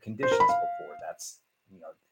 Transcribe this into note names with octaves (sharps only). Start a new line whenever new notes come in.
C5
A#4
B5
F5